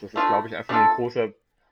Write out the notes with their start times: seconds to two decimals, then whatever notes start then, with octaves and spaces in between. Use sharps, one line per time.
0.16 A3 D4 F4
0.69 A3 D4 F4 A4